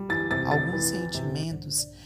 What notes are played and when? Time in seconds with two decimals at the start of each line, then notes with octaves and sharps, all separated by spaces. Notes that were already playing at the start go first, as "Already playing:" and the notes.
Already playing: G3
0.09 E2 A6
0.31 C3 A6
0.51 F1 A6
0.73 E3
0.93 E2
1.14 C3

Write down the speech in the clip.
Alguns sentimentos